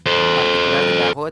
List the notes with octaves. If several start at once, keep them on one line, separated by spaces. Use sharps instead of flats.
A4 C5